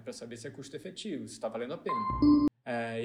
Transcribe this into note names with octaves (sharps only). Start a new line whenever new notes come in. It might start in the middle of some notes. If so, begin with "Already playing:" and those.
C6
A#1
D4